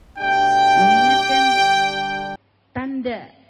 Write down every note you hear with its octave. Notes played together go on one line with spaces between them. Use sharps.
B2 A3 D4 G4 G5
D3 G3 D4